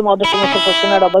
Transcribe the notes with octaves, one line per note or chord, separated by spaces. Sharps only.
E4
G#4
C#4
E4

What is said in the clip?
modo come se fosse una roba